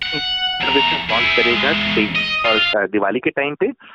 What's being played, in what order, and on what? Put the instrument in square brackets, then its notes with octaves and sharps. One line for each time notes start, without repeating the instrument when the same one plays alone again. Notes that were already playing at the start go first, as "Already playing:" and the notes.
[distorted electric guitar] F#5
E2 A#5
E4 G#4
E3 G#3
D#5
F4 F5